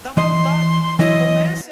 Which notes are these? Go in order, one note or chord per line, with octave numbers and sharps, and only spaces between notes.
E3 D#5 C6
E3 F#3 E4 D#5